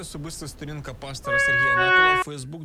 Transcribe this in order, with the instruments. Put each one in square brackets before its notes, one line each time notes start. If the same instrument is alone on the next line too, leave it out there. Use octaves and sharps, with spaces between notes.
[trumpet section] C#5
F#4